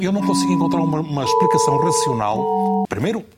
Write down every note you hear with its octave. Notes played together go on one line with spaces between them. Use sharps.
F#3 C#4 B5
A4 A#4 A5 B5
G3 A4 F#5 A#5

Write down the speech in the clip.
eu não consigo encontrar uma, uma explicação racional Primeiro,